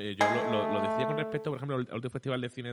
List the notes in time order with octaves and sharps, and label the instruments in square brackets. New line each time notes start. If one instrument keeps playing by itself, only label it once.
[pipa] G#3 [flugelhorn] A3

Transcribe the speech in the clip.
Eh, yo lo, lo- lo decía con respecto, por ejemplo, al último Festival de Cine